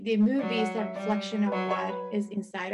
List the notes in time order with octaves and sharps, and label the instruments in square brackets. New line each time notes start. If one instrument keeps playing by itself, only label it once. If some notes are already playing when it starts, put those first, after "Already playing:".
[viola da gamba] F#3 [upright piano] D5
[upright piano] F#5
E5
[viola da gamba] G3 [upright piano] D5
[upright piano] B4
[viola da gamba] F#3 [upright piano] C#5
[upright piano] C#5
B4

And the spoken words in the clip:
the movie is a reflection of what is inside